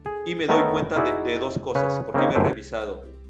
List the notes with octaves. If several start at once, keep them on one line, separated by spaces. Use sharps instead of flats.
G#4
D#3 A3 B3 A4 A#4 C#5
D#4 E4 F#4 G#4 D5 E5
C#3 B4 C#5
C#3 A#3 C4 C#4 D#4
G1 F#2 A2 A3 C5 E5